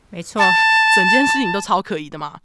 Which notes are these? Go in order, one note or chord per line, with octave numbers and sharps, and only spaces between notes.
A5